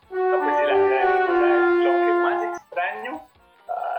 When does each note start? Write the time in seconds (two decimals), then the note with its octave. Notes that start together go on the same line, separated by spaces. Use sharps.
0.13 F#4
0.41 D4
0.69 G4
0.99 F#4
1.27 F4